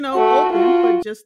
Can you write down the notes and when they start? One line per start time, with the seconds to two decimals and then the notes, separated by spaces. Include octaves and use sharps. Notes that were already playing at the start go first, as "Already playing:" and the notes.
0.14 A3 F#4
0.52 F4 F#4